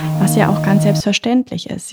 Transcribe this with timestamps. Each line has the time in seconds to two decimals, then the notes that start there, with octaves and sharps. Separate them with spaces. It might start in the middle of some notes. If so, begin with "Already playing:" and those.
Already playing: D#3
0.15 A#3
0.40 D#4
0.66 D#3